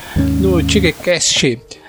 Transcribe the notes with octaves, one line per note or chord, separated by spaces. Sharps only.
D#2 G#2 B3 C#4